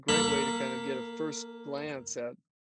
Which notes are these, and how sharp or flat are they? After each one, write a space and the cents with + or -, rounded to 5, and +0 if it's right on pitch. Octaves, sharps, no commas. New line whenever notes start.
A#3 +0 A4 +35 B5 +0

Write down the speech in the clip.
great way to kind of get a first glance at,